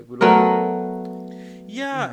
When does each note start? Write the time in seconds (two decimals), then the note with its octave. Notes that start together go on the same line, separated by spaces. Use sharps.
0.21 F#3 A3 B3 A#4